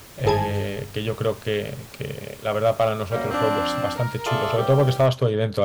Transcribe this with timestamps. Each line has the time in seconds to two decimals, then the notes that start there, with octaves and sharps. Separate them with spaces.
0.24 G1 D#3 E4 G#4 A5 G#6
3.12 F#2 G3 A#3
3.31 F3 C4 D4
3.96 A#4
4.25 F4 G#4 A4 D5 E5
4.57 A2 E3 G3 G4